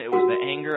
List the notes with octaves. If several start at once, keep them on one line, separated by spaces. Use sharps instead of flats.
F#4 A#4 F#5